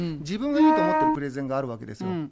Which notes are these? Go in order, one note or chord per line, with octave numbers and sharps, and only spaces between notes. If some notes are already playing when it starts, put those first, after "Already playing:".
D#4